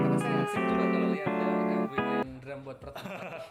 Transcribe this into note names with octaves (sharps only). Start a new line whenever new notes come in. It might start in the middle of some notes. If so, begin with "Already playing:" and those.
Already playing: C#3 E3 G3 B3
G#4
F#3 A3 C4 G4
F#3 A3 D4 F4
G#3 B3 E4 G#4